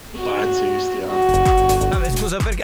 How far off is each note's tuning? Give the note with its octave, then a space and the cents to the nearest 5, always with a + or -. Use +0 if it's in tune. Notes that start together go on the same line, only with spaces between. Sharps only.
F#4 -5
F#4 +10